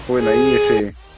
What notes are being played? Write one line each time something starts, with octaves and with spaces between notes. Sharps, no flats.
G#4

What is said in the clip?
joven ahí, ese